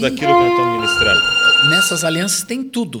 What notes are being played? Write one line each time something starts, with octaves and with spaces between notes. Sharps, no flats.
F4
F6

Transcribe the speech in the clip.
daquilo que nós estamos ministrando. Nessas alianças tem tudo.